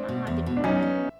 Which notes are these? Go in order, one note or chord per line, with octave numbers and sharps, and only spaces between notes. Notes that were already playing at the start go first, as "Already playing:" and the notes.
Already playing: C4 D4
B2
E2
B2
D4
F#3 C#4 D#4
B3